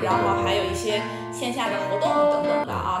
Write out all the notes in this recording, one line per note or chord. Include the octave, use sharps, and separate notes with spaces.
A#2 G3 F4
A#2 A3
C3 D#3 G3 D#4
D4
A2 F3 A3 D4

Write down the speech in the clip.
然后还有一些线下的活动等等的啊。